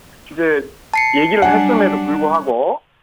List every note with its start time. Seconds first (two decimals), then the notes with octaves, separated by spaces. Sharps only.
0.94 A5 C7 C#7
1.42 F#3 G3 D4 F#5 G#5